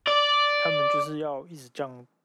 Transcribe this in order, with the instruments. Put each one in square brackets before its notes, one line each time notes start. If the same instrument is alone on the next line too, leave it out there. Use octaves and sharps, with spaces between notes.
[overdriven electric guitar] D5